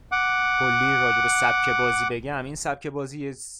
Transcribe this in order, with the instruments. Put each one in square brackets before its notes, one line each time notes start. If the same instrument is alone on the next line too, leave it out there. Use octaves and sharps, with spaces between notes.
[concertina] F#5 D6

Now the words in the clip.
کلی راجع به سبک بازی بگم این سبک بازی یه